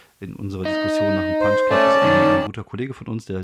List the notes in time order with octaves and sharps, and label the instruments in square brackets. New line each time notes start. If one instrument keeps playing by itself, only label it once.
[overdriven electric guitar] D#4
[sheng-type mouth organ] C5
[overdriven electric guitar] A3 [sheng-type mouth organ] C#4 D5 A5
[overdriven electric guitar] C2 D#3